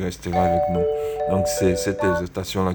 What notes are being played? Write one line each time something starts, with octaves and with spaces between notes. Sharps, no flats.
D5 F#5
A4
D5 F#5
B4
D5 A5 C#6 F#6